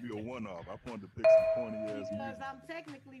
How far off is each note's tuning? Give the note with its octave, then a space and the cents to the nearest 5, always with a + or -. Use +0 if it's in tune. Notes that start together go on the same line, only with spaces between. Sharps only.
E5 -40